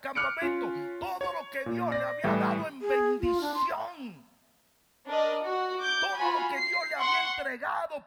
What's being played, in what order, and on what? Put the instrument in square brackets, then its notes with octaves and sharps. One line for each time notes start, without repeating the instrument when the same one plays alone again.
[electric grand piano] D6 F6 F#6 C#7 D7
C#4 F4
C#5
A#2
D5 A#6
A2 E3 G3
[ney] G#4
F4
D4
C6
[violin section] D4 A#4 D5 D#5
F#4
D6 G6
F4 F#4 G#5 B5
C7
F#5 C6 C#6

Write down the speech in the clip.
campamento. Todo lo que Dios le había dado en bendición. Todo lo que Dios le había entregado